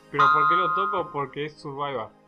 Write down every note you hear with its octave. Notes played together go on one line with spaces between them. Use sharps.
C6 D#6 F6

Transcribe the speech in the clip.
Pero ¿por qué lo toco? Porque es Survivor.